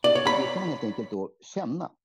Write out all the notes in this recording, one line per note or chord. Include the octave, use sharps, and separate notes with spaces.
D5
C#5
B5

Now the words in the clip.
Och det kan man helt enkelt då känna.